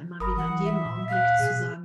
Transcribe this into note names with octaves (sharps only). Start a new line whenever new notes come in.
G1 A#4 B5 D#6
E3 F#5
E5
A#2
F5 F#6 B6
B2 G#4